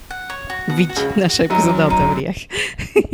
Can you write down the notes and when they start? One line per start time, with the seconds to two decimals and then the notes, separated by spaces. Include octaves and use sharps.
0.10 F#5
0.30 C#5
0.50 F#4
0.70 B2 F#5
0.89 F#4
0.96 C#2 C#3
1.09 F#4
1.29 F#4
1.50 F#2 F#3 D#4
1.69 F5
1.90 D#4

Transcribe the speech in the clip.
Viď naša epizóda o teóriách.